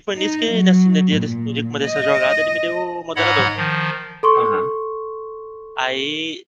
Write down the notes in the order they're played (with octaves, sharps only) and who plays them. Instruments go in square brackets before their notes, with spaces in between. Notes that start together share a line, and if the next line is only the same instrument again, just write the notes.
[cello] D#4
F#3
A#2
D#5
[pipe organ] G#2 C#5 D#5 F#5 B5
D#3 F3
[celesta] A4 C6 C#6